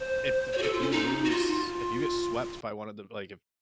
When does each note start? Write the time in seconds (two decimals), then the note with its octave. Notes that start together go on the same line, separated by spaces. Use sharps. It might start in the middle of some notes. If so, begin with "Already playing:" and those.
Already playing: C5
0.52 C#5
0.58 F#4
0.62 A4
0.72 F4
0.81 C#4
0.91 D#4
1.25 F#4
1.30 F4